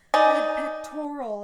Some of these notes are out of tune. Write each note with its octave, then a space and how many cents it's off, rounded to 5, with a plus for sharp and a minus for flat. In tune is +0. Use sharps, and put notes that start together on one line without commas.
D#4 +0 D5 +5 G#5 +15